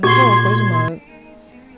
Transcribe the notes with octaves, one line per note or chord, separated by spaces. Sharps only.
A#2 F#4 G4 C6 C#6 G#6